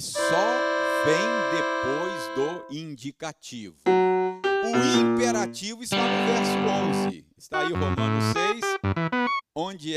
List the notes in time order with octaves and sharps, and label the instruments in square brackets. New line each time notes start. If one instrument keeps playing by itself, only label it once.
[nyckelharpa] E4 C5 [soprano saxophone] D5
[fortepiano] F#3
G4
B2
A#2
[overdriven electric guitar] G3 B3
[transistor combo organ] F#4
F#2
A2
G#4
G4
G2
E3
B3
C#6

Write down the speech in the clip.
só vem depois do indicativo. O imperativo está no verso 11. Está aí Romanos 6, Onde